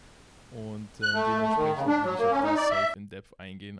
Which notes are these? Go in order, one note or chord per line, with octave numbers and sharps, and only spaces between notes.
F#6
A3
A3
D#3
C#3
D4
F#3
A#3
C#4
D#4
D5
E5